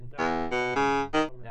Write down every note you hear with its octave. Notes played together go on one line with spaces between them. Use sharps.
E2
B2
C#3
D#3